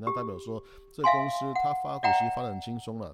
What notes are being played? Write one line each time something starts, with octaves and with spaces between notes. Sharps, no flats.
G4
E5 F5 G#5 C6
F#5
D5 E5 F#5 G5 A#5